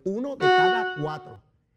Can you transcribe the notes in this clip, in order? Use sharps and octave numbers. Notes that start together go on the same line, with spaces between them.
F#4